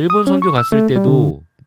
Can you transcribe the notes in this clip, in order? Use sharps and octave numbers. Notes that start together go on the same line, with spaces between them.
D#6
C#4
C#6
E6
A3
G3
D3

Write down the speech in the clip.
일본 선교 갔을 때도